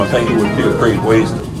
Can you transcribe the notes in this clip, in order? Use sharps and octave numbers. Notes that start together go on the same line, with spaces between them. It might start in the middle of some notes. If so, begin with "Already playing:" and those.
Already playing: F3 G#3 C5
D3
G#3 B4
E3 A#4
C3
A#2
F#3
A#2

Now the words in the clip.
I think it would be a great waste of